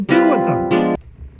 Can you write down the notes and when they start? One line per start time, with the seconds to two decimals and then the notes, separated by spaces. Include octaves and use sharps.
0.09 G3 C4 F4 B4
0.71 F3 G#3 B3 D4